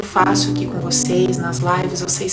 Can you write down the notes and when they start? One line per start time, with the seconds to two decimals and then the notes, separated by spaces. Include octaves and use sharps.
0.13 F4
0.20 B2 D4
0.39 D4
0.67 A3
0.75 C#3 B3
1.04 D3
1.25 B2
1.31 C#3
1.44 B2
1.59 C#3
1.73 D3
1.86 C#3